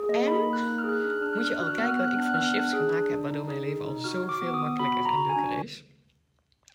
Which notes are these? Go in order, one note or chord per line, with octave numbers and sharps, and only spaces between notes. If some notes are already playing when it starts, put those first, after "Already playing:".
Already playing: G#4
A#3 D#5
D#4 B5
A#3
F#6
D#4
F6
G#4
F#6
D4 F6
F#6
D4 F6
F#6
D4 F6
F#4 F#6
F6
B3 F#6
F6
B3 F#6
D4 F6
F#6
B3 F6
D4 F#6
G#4
D4
D4
D#4
G#4
D#4
D#4
F#4 F6
F#4
D6
B3
D#6
B3
F#4 B5
F#4
A#5
F#4
G#5
D4